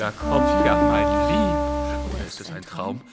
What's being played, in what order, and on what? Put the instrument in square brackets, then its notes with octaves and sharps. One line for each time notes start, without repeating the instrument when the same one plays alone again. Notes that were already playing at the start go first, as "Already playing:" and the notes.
[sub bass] C2 [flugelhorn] D4